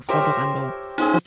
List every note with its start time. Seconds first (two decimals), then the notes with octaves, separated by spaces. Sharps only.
0.09 G4 A#4 C5 C#5 E5 A5
0.98 A#3 C4 C#4 D#4 G#4 A5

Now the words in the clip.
Frau Dorando. Das